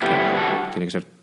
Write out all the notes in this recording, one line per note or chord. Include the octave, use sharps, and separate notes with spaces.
D3 G3 B3 E4 G4
F#4 A4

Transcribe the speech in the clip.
Claro. Tiene que ser